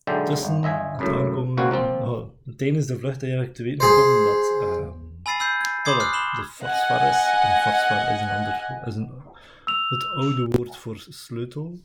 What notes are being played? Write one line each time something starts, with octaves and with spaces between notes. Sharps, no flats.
B1 D3 G#3 D5 E5 G5
G1
G1 D#5 E5 G#5
C#2 F#2 A2
C#2 A#2 C4 F#4 F5
F3 A#3 C4 F4
G#4 C5
G#5 B5 E6 A6 C7 D#7
B5 E6 G6 C7
G#6
B5 C6 D6 D#6 G#6 C7
D#6 F6 F#6 C7
B5 E7 F#7 G7
D#5 F#5 G#5
E6 F7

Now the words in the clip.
Tussen het aankomen... oh, tijdens de vlucht eigenlijk te weten gekomen dat... Pelle, de forsvar is. Een forsvar is een ander... Is een, het oude woord voor sleutel.